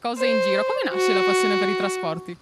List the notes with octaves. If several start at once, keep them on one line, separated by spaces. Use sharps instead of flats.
C5
F#4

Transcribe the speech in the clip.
cose in giro. Come nasce la passione per i trasporti?